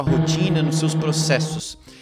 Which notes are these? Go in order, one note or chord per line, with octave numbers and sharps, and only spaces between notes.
D#3 E3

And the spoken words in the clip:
rotina, nos seus processos.